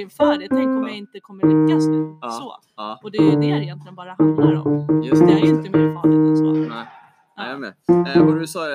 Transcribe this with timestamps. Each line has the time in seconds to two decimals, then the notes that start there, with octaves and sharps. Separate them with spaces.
0.20 D4
0.51 C4
1.43 D#3
3.18 D#3
3.27 D3
4.20 D#3
4.38 D3
4.43 D#3
4.66 D3
4.89 D#3
5.12 D#3
5.21 F3
5.29 D#3
5.42 D#3
5.74 D#3
6.04 D#3
7.89 F3
8.15 F3
8.19 D#3